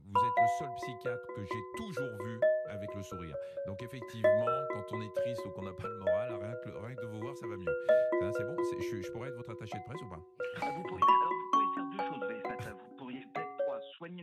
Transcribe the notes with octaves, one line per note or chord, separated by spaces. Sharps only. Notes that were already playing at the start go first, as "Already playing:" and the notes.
B4 B5
F#4 F5
F#4
F#4
B4
F#4
F#4
F#4
B4
F#4
F#4 D#5
A#4
F#4
A#4
C#5
C#5
F#4
F#4
F#4 D#5
A#4
F#4
F#4
C#5
F#4
F#4
A#4
B4 D#5
F4
B4
B4
B4
F4
F4
B4
B4 D#5
F4
B4
F4
F4
B4
B4
F4
F#4 F#5
F#4
F#4
B4
C#4 G#5
F#4
C#6
F#4 B5
F#4
C#4 C#6
C#4
B4 G#5
B4
F#4 F#5
F#4
C#4
C#4
G#4 F#5
C#5